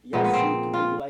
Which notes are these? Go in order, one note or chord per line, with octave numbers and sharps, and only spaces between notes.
A#2 F3 G#3 B3
B3
C4
F4